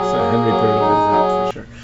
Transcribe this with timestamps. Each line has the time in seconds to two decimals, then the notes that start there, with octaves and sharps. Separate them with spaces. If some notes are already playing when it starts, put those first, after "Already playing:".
Already playing: F#3 G#4
0.19 A#3
0.50 F#3
0.81 D#4
1.12 F#3